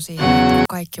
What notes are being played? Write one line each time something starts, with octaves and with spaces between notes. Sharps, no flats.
E2 C#3 F#3 F#4 F#5